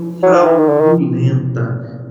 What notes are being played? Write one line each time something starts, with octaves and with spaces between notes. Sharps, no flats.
F#3
F3
E3
D#3
D3
D#3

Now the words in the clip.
fraudulenta.